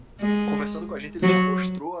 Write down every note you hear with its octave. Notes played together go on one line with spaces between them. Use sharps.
G#3
F#3